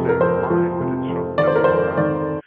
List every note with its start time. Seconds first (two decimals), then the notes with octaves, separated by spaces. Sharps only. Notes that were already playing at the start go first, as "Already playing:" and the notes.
Already playing: F2 C3
0.09 A#4
0.20 F2 C5
0.50 F3
0.80 C3
1.09 F2
1.38 D#3 D5
1.47 C5
1.55 A#4
1.64 F2 C5
1.97 D#3 D5